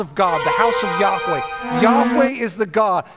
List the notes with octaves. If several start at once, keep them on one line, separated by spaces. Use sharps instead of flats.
A#4 B4 C6
G5 D#6
A#3 B3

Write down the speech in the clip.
of God, the house of Yahweh. Yahweh is the God.